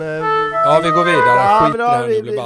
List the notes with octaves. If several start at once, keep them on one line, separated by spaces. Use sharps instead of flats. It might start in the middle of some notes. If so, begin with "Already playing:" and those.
A4
E5
D#5
C5
B4
D#5